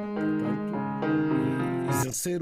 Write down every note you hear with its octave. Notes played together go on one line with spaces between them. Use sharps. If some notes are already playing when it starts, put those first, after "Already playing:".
Already playing: G#3
D#3
G#3
C#3
D#3
C3
F3
C#3